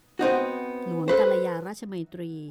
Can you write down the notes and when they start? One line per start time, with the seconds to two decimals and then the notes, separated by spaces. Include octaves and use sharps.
0.19 B3 C4 D#4 F#4
1.08 A4 B4 C5